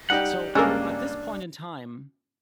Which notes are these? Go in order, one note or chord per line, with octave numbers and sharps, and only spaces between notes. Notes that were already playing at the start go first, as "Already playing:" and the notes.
G3 D#4 G4 F#5
C#2 G2 G#3 A#3 C#4 D4 A4 A#4